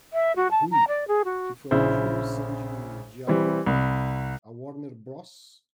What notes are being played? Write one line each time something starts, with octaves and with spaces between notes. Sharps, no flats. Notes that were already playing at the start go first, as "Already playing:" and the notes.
E5
F#4
A5
A#5
D5
G#4
F#4
A#1 C#3 E4 C5
E3 G3 C4
C2